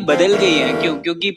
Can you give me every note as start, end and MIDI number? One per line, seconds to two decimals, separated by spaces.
0.09 0.24 53
0.09 0.24 60
0.32 0.99 40
0.32 0.99 50
0.32 0.99 52
0.32 0.99 55
0.32 0.99 57
0.32 0.99 58